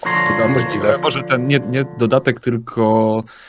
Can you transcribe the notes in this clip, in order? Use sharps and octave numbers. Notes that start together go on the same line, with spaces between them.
D3 F3 C#5 A#5 C6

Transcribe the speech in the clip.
dodatek. Możliwe. E, Może ten, nie, nie dodatek, tylko